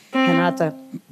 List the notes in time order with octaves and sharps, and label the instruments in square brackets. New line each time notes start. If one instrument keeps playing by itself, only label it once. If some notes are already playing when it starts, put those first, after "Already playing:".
[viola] C4